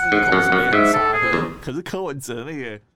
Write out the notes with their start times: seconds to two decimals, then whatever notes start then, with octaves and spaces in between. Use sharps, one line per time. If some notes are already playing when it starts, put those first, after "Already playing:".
Already playing: F#5
0.12 G#2
0.32 F#2
0.52 F#2
0.73 G#2 E5
0.93 A4
1.13 G#4
1.33 E2